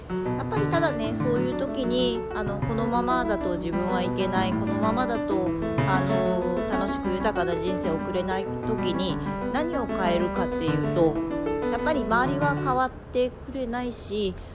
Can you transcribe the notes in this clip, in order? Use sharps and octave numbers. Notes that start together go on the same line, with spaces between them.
F#3
B2
B2
D3
D3
D4
A2
D3
F#3
D4
A3
F#3
F#3
A4
F#4
C#3
C#3
B3
F#3
E4
E4
D4
F#3
G3
B3
B2
G3
A2
A2
D4
G3
D4
D4
E3
E3
A3
C#3
C#4
A3
F#3
B3
A3
C#4
C#4
G3
C#4
F#4
A4
D4
G3
G3
F#4
A4
B2
B2
G3
C#4
D3
G3
B3
B3
C#4
A3
G3
G3
B3
B3
D3
A3
E3
E3
D4
A4
B3
B3
A3
F#3
D3
D3
F#4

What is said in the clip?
やっぱりただねそういう時にあのこのままだと自分はいけないこのままだとあの楽しく豊かな人生を送れない時に何を変えるかっていうとやっぱり周りは変わってくれないし